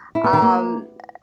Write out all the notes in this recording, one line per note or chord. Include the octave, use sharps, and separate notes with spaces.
E4
B3
D#3
A#3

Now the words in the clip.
um,